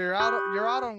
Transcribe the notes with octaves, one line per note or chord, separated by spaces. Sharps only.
G4 B5 C#6 D#6 F#6 G6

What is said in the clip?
you're out. You're out on